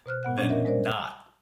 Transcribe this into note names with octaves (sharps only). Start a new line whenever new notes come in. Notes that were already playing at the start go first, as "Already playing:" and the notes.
B2 C5 F6 F#6
A#2 B3 F#5 F#6
A#2 C#4 D4
A#4 C#5 D#5 E5
G#3 A#4 C5 D5